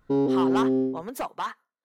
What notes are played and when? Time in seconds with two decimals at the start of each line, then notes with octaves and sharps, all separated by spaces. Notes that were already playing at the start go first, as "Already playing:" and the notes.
0.10 C#3
0.27 C3